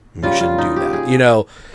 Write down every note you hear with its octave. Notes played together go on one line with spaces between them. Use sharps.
C#3 G3 A#3 F4
F4
D#4
G4
G#4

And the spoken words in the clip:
"Mm, you shouldn't do that. You know,